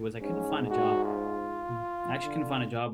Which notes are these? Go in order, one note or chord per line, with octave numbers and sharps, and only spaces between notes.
G#2 C#4
F#4
F4
D3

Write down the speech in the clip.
was I couldn't find a job. I actually couldn't find a job